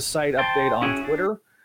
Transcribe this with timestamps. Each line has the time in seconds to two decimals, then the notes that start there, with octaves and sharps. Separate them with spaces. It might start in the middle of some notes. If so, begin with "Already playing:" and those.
0.38 C5 G5 A5 C6
0.82 C#4 E4 F#4 G#4
1.04 D4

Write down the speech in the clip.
site update on Twitter.